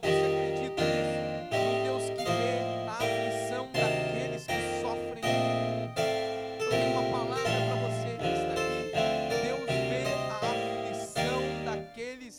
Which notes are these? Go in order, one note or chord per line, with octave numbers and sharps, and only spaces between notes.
F2 D#3 G3 D#4 G4
F2 D#3 A#3 D4 F4
A2 G3 C4 D#4 G4
F5
A2 F3 A#3 C5 D#5
A2 G3 A#3 G5 A#5
D2 C3 D#3 A#3 A5 C6
F2 D#3 A#3 G5 A#5
A#1 A#2 A3 C4 D#5 G5
A2 A3 C4 D5 F5
A4
C2 A#2 A3 C4 G4 A#4
A#4
A#1 A2 G3 F4 A4
D#2 D3 F3
A4 C5
D2 D3 F3 A3 C4
A#4 D5
D2 C3 G3 C4
C5 D#5
A2 G3 A#3
D#2 D#3 G3 A#3 D5 F5